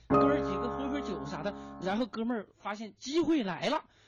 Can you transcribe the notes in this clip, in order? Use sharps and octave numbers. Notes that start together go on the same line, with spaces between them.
C#2 G#3 D5 D#6